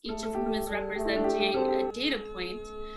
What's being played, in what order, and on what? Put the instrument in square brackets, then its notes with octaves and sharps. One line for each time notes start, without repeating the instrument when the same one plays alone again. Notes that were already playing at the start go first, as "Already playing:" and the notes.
[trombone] A3 [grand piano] A4
[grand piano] A4
G4
A4
[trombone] G3 [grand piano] A4
[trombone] A3 [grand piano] G4
[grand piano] E4
D4
G4
G4
[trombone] C4 [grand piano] A4
[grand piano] G4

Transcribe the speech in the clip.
each of whom is representing a data point,